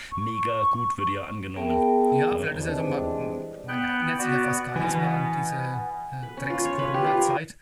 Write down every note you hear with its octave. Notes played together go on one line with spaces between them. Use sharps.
C#6
B3 G#4 A#4 E5 G5 A5
E3 G3 G#3 C4 D4
B3 G5 F#6
B3 F#4 D5
B2 E3 B3 G#5
B4
C#4
F4
C#5
B4
G4
F4
A#4